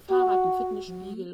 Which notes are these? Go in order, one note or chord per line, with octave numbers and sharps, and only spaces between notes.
F#4